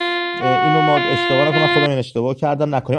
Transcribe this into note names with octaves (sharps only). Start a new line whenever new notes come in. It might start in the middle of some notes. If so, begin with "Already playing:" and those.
Already playing: F4
F#4
F4
F4